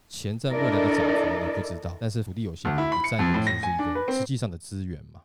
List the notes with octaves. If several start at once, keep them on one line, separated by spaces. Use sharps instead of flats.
D4 E4 A4 A#4 D5 D#5
D2
E4
B5
C#7
F2
A2
A#6
G#5
D4
B4
C4